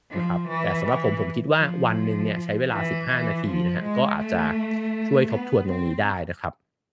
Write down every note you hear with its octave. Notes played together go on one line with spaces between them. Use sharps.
F3
E3
E3
F3
E3
E3
F3
G#3
A3
B3
C4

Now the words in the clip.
นะครับ แต่สำหรับผมผมคิดว่าวันหนึ่งเนี่ยใช้เวลา 15 นาทีนะฮะก็อาจจะ ช่วยทบทวนตรงนี้ได้นะครับ